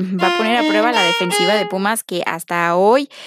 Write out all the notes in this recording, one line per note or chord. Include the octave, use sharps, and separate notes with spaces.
F4
D#4
A#4
G#4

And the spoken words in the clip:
va a poner a prueba la defensiva de Pumas que hasta hoy,